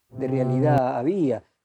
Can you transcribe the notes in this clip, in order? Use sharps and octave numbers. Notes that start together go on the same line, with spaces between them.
C3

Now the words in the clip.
realidad había.